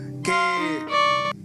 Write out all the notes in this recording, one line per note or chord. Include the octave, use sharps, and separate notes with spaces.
F5 C6
D#4
D5 C#6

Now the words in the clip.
que